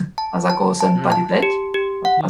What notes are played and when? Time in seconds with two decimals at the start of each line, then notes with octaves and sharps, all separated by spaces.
0.18 A5
0.50 A5
0.80 A5
1.12 A5
1.43 G4
1.74 G4
2.05 F#5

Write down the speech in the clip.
a za koho jsem tady hmm. teď a,